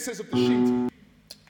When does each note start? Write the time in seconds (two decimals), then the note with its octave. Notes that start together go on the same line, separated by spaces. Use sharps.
0.33 B2